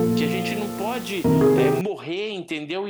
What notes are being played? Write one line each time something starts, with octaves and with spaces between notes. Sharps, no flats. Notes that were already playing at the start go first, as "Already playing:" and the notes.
Already playing: A#2 F3 A4
C3 D#3 A#4
G#4
G4